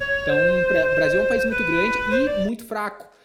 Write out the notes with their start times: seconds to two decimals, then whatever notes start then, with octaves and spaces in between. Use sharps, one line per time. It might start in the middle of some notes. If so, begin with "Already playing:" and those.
Already playing: C#5
0.29 C5
1.51 B4
2.11 C5
2.27 D5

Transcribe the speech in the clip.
Então, o Brasil é um país muito grande e muito fraco